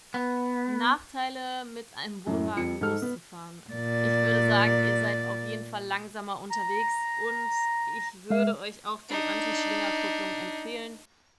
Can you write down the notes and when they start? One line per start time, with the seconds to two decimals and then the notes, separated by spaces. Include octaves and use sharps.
0.14 B3
2.27 F#2 A2
2.56 F2 C#7
2.81 G#2 A4 F6
3.02 B3
3.73 A#2 D5
6.51 A#5
8.30 G#3 E5 F5
9.10 D4 D#4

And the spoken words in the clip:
Nachteile mit einem Wohnwagen loszufahren. Ich würde sagen, ihr seid auf jeden Fall langsamer unterwegs und ich würde euch auch die Anti-Schlinger-Kupplung empfehlen.